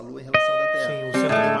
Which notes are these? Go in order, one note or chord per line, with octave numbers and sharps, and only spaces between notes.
D#5
G3 C4
A2 G#3 A3